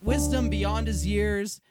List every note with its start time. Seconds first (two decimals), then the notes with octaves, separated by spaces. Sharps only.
0.07 D2 D4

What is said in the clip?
wisdom beyond his years,